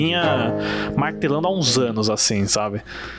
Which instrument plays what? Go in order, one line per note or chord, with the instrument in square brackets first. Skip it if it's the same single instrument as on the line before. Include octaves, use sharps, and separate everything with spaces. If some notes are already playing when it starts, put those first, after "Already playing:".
[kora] G#2 D#3 A4